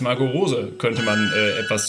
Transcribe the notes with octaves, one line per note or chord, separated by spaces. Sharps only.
F#4
E6 F#6 G#6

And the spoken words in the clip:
Marco Rose, könnte man äh, etwas